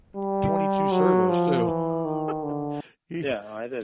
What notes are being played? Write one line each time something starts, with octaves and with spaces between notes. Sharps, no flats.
G3
F#3
F3
E3
D#3
D3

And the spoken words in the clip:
22 servos too. He- Yeah, I didn't.